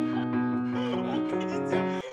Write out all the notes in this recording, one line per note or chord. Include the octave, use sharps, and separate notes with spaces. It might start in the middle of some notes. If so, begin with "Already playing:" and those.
Already playing: B2 D#4
B2
B2
B2
B2
F#3
D#4
F#3
C#3
F#3